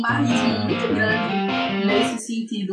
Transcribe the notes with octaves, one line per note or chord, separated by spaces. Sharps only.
A#2
F3 G#3 C4 D#4
G#2
F3 A#3
G#2
F3 A#3
G3
C4 F4 A#4
G3
C4 F4 A#4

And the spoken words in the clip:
barrismo muito grande nesse sentido,